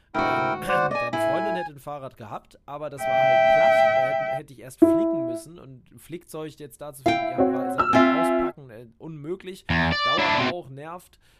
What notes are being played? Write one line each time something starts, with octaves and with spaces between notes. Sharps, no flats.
D2 G#2 E4 F#4 A#4 G5
C5 D5 F#5
D5 D#5 G#5
A2 E4 G#5
E5 G5
E4
E4 F5 G5
C4 F#4 C#5
E6 F6
C4 F4 E5 G#5
E2
D5
D4 E4
B2 C4